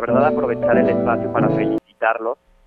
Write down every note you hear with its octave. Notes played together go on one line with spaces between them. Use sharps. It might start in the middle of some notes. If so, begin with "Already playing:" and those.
B2 A3 D5
D5
A2 G3 B3 E5
C#3 E3 A3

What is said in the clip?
verdad, aprovechar el espacio para felicitarlos